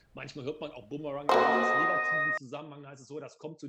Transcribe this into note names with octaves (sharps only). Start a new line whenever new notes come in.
A#3 F#4 C5 D#5